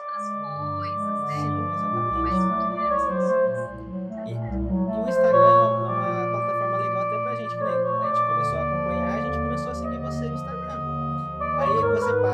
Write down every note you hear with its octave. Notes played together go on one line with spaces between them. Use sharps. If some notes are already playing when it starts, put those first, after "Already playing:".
Already playing: D5
G#3
D3
G2
F3
G#3
D3
G2
F3
G#3
A#2
C2
F#3
A3
A#2 D5
C2 C#5
F#3 C5
A3 C5
A#2
C2
F#3
A3
A#2
C2
F#3
A3
F3 C5
A#2
C#5
A3
A#2
F3 D5
A#2
A3
A#2
F3
A#2
A3
A#2
F3 D5
C#5
A#2 C5
A3 C#5
A#2 D5
D3
D#2
F3
D#2
D3
D#2
F3
D#2
D3 D#5
D#2
F3
D#2
D3
D#2
F3
D#2
D#3 D5
G#2 C#5
G#3 A#4
G#2 B4